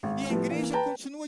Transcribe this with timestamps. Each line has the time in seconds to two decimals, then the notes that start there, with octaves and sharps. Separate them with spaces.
0.03 G#1
0.29 A2 F3 G3 B3
0.51 E3 A#3
0.73 B4 G5 A5 A#5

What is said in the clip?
e a igreja continua